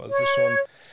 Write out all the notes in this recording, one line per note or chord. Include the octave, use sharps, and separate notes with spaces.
C#5